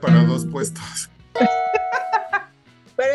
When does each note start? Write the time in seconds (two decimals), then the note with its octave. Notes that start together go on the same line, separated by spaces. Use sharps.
0.07 E3 A#3
1.35 A#4 E5 F#5